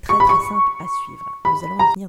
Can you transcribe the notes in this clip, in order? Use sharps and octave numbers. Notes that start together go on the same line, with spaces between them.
C#6
B5
C#6
B5
A#5